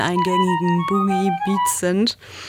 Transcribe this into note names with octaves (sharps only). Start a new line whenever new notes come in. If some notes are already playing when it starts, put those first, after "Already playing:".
B5
A#5
B5
A#5
A#5
C#6
D#6
G5
G5
G#5
C#6
B5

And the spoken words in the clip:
eingängigen Boogie-Beats sind.